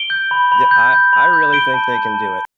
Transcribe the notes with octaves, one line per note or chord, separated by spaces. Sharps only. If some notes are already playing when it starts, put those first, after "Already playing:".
Already playing: D7 G7
G6
B5
B5
G6
G6
B5
G6
G6 D7 G7
A5
A5
A5